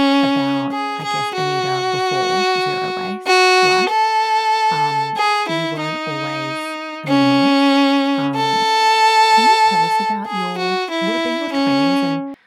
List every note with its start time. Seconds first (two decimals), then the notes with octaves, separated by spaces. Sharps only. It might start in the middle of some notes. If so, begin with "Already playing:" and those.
Already playing: C#4
0.72 G#4
1.04 G#4
1.35 F#4
3.27 F#4
3.90 A4
5.17 G#4
5.49 E4
5.81 D#4
7.08 C#4
8.35 A4
10.27 G#4
10.58 F#4
10.90 E4
11.53 C#4